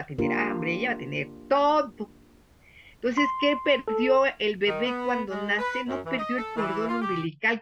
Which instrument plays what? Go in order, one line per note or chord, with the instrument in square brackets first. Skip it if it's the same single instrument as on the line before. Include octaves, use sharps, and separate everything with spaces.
[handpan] A#3 D4 F4 G4 A#4
[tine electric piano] C6
A4
[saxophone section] D#3
B3
G#3
B4
F#2
E3
D#5
A4
E3
F4
G4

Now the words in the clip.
a tener hambre, ya va a tener todo. Entonces, ¿qué perdió el bebé cuando nace? No perdió el cordón umbilical,